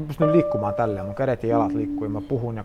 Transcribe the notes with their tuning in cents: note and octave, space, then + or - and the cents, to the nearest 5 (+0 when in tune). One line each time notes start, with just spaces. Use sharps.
D5 +10
D4 -20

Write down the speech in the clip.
pystyn liikkumaan tälleen, mun kädet ja jalat liikkuu ja mä puhun ja